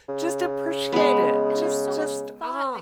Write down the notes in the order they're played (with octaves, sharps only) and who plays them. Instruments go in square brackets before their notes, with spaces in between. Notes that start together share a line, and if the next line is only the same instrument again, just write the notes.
[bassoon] C#3
[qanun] G#3 B3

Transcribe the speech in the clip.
just appreciate it And just there's so just much thought